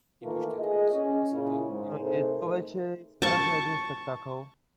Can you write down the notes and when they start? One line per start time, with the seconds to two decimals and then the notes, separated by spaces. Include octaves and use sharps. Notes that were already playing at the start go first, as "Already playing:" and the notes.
0.22 D#3 E3 A3 A#3 F4
0.59 G#4 D#5
0.91 C#4
1.32 A#2 C#3 E4
1.67 G#2
1.99 C3 A3 D#4 G#4 A#4 C5
3.22 A5 C#6